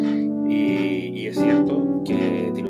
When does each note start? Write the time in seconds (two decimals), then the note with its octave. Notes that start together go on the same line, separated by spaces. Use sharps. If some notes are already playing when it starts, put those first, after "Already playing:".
Already playing: G2 D3 A3 D4
0.28 D4
0.64 B2 F#3 C#4 F#4
1.36 E2 D3 F#3 C#4 D4 G4
1.73 C#4
2.08 A2 F#3 B3 C#4